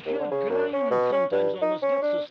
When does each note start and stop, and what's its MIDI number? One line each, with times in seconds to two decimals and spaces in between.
0.06 0.19 39
0.19 0.28 50
0.31 0.49 49
0.50 0.65 42
0.73 0.87 61
0.91 1.10 47
1.12 1.24 61
1.31 1.50 43
1.62 1.75 63
1.82 1.97 61
2.02 2.20 62